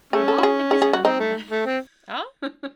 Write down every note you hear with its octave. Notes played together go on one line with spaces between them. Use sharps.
A3 C#4 G#4
A4
F#4
G#4
G#4
G#4
F#4
C4 D#4
A3
A3
C4